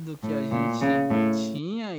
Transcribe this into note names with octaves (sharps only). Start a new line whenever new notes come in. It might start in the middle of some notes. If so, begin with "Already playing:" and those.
A2
A#2
C#3
A2